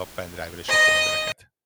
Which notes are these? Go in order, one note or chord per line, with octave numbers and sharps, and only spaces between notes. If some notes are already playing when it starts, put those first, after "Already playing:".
D#5